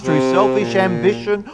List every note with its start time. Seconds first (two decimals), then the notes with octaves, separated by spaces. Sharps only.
0.03 C3
0.60 A#2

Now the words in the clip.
through selfish ambition